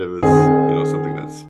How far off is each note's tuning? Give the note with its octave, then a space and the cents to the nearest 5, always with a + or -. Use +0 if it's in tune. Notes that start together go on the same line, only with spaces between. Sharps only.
D#3 -40 C4 +10 G#4 +0